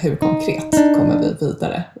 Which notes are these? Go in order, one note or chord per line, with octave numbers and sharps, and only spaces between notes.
D#4
D4 D#4